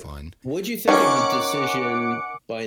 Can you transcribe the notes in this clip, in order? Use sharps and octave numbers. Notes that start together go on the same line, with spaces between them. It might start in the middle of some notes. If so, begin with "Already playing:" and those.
D#3 C#4 F#5 D6 C#7